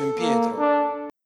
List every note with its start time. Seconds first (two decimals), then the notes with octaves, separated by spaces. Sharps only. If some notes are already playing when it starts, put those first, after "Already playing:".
Already playing: A4
0.18 A#3
0.58 D4